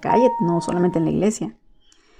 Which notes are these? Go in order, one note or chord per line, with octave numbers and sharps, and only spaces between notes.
A#5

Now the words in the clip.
calle, no solamente en la iglesia.